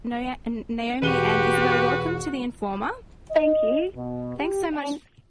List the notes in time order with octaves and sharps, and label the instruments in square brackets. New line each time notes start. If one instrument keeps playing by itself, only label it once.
[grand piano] E1 D#7 G7 [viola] F#4 [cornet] G4 [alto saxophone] B4
[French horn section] D#5
B2
G4